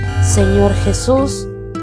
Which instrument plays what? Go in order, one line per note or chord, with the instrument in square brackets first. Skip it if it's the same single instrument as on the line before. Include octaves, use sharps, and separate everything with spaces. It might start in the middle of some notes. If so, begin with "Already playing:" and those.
[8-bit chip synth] G1 F#2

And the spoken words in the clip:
Señor Jesús,